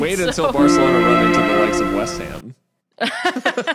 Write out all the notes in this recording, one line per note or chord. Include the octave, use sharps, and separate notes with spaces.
F3 D4 E5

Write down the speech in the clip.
Wait So- until Barcelona run into the likes of West Ham.